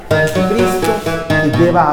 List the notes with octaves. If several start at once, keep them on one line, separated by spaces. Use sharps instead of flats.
D#3
F#3
F#3
E3
E3
D#3
B2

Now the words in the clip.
Jesucristo, que lleva